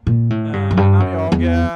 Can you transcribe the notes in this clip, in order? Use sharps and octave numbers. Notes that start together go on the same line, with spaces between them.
A#2
A2
G2
F#2
G2
F#2
E2